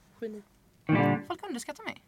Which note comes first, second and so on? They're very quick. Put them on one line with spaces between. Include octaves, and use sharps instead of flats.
D#3 A#2 G3 D3